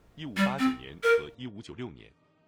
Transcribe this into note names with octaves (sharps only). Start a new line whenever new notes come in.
G3
C4
A#4